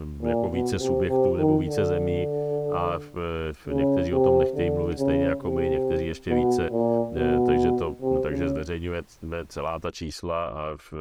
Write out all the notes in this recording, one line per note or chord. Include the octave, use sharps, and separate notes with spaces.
A#2
B2
C3
C3
D#3
D3
C#3
C3
D3
C#3
C3
B2
A#2
B2
C3
C#3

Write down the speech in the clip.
jako více subjektů nebo více zemí, a v, v, někteří o tom nechtějí mluvit stejně jako my, někteří ještě více, takže, to, takže zveřejňujeme celá ta čísla a,